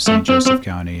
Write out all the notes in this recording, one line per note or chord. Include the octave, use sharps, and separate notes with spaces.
A3
C4
C4